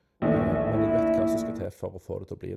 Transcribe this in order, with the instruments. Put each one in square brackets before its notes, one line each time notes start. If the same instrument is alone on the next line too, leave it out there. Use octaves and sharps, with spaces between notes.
[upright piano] A#1 D#2 A2 [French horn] E3
[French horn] E4